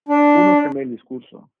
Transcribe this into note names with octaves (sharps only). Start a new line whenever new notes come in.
D4